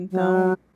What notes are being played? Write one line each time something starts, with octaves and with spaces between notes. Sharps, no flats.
F#3